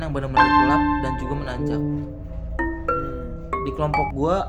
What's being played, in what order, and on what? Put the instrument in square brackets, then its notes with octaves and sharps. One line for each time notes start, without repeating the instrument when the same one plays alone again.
[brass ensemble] D4 [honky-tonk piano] A5 C6 G6
[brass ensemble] G1
D3
[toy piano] E4
B4
G4
G#5